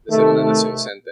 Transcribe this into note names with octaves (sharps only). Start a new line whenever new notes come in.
C3 D#3 A3
A3